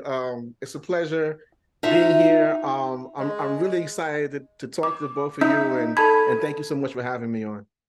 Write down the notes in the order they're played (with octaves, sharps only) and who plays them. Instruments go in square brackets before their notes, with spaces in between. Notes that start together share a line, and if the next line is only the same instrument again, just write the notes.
[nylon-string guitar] D#4 F4 F#4 E5
[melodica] G#3
[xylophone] D6
[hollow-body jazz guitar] D#4 E5 [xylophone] G6
[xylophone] A4 A5 G#6 [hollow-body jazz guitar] B5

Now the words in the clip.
Um, it's a pleasure being here. Um, I'm I'm really excited to, to talk to both of you and and thank you so much for having me on.